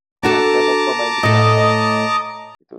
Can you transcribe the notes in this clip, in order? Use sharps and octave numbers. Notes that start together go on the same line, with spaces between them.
D4 F#4 A4 A5 A#5 D6
A2 A4 D#5